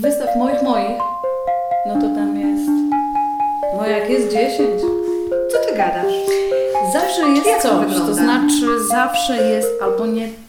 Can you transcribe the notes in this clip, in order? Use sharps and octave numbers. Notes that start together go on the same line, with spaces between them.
D5
F5
D5
F5
C6
C5
F5
F5
D4
D4
D4
D4
G#5
G#5
G#5
D5
G#4
G#4
F5
G#4
F4
F4
C5
D#5
G5
G4
G4
C5
G#5
F5
D6
F5
D4
D4
D4
D4
D6
F5
F5
C5
A#4
A#4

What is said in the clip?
wystaw moich, moich, no to tam jest, no jak jest 10. Co Ty gadasz? Zawsze jest coś, to znaczy zawsze jest albo nie